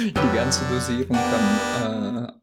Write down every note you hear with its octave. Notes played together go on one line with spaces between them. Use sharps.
F2 D3 F#3 D4 G4 B4
A#3 B3 D4 G4 F#5